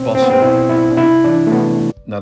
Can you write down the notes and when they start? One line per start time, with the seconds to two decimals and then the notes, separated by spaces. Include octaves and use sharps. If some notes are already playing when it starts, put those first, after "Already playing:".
Already playing: B2 C4
0.15 C4
0.22 B3
0.30 C4
0.42 B2 E4
0.70 E4
0.91 D4
0.97 C3 E4
1.25 E3 D4
1.47 A3
1.51 C3 B3